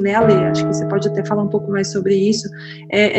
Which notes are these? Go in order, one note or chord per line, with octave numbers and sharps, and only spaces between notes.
D#3 G#4 E5